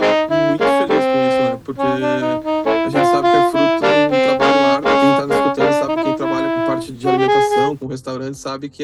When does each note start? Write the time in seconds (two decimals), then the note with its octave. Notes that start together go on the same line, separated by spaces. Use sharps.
0.02 G#3 C4 D#4
0.31 E4
0.60 G#3 A#3 C#4
0.90 G3 A3 C4
1.78 C#4
2.00 D4
2.21 D#4
2.44 D#4
2.66 A3 C#4 E4
2.95 C4 D4 F4
3.24 F4
3.54 E4
3.83 G3 A#3 D4
4.12 C4
4.41 G#3 A#3 C#4
4.85 G#3 A#3 C#4
5.30 G#3 A#3 C#4
5.60 G3 A#3 D4
5.88 D#4
5.96 E4
6.03 D#4
6.18 E4
7.06 F#4
7.18 G4
7.28 G#4
7.50 G#4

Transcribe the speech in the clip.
muito feliz com isso, né? Porque a gente sabe que é fruto de um trabalho árduo. Quem está nos escutando sabe, quem trabalha com parte de alimentação, com restaurante, sabe que